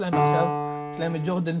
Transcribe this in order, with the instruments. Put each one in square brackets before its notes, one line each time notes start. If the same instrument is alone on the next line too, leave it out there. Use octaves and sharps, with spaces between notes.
[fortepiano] D3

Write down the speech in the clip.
להם עכשיו? יש להם את ג'ורדן